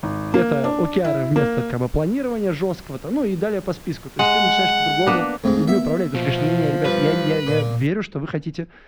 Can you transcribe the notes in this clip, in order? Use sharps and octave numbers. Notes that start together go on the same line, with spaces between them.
G#1
A#3
D4
E4
A#3
G#3 F#5
A#3 B3 D4
F2 G#2 D3 A3 C4
A#3 B3 E5
B2 F3
G2 B4
A#2